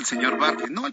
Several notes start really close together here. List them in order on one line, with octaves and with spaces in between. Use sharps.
A#3 D#5 F4 G#4 E4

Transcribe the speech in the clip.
el señor Bartlett. No, el